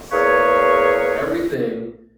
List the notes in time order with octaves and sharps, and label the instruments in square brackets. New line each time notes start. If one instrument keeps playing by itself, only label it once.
[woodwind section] E2 A#3 G#4 B4 C#5